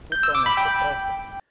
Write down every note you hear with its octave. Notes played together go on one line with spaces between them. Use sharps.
G6
E6
D6
B5
G5